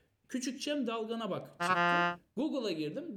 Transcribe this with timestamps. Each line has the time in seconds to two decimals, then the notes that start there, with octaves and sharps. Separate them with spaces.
1.60 F3
1.67 F#3
1.75 F3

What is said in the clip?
Küçük Cem Dalgana Bak çıktı. Google'a girdim.